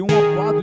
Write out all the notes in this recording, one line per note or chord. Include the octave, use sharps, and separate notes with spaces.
D#3 G#4